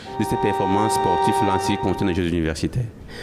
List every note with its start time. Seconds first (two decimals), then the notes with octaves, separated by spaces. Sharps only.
0.11 G4 A#5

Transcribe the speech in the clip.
de ces performances sportives lancées contre les Jeux universitaires